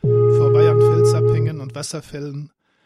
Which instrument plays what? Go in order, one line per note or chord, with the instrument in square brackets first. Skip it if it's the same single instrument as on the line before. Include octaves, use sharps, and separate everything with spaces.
[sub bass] A#2 [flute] G#4